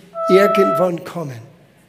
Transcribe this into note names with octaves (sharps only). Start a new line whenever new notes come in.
E5